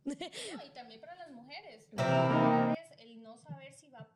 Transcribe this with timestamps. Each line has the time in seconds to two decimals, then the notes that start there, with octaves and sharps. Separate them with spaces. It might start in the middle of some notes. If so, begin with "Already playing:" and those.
1.98 C3 E3 C4 E4 A#4
2.30 A#3 D#4